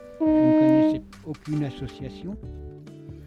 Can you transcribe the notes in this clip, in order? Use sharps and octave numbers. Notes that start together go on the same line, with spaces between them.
D#4